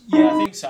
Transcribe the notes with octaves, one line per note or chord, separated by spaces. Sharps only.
D#4 B5